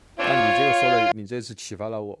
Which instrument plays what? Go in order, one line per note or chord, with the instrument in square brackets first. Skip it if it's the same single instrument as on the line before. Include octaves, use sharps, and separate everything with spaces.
[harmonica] C4 D4 F4 [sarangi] C#5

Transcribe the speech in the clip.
那你这个说了，你这次启发了我。